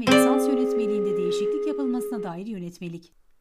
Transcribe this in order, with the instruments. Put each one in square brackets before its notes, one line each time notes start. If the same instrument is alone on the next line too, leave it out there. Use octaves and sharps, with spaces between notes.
[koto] C4 D5 [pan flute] G#4